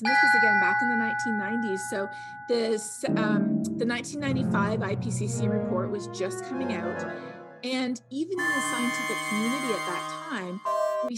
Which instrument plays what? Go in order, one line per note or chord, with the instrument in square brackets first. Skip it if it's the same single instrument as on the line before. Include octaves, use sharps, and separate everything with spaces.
[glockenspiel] G#5 F#6 G#6 B6
[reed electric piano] D#3 G3 A3 C#4 D#4 E4
[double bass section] F#2 A2 C3 F3 F#3 G#3
B2 F#3
A#2 G#3 A#3
[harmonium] F4
F#4
F5
G2 F#3 A3 F4 C5 G#5
F3 A3 F4 B4 D5 F5
D#3 C4 B4 C#5 E5 G#5
[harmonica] D#3 C6 C#6 [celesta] D4 A6
[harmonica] G4 [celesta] D#5 E5 C6